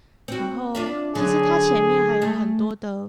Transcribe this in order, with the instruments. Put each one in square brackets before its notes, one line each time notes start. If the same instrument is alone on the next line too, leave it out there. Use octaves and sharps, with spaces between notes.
[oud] C4 F#4
D4 F4 E5
[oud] D3 F#3 [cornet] G#4
[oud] A3